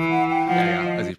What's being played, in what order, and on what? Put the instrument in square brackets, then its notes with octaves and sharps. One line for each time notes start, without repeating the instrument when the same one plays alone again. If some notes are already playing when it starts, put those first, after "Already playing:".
Already playing: [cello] E3
[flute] F#5
G5
[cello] F3 [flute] F#5
[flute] F5
D#5